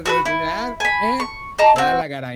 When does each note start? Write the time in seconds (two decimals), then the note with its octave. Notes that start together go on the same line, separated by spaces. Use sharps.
0.06 F#4 A4 B4
0.25 E4
0.80 G#5 B5
1.20 C#6
1.59 D#5 A5 A#5
1.76 C4 F#4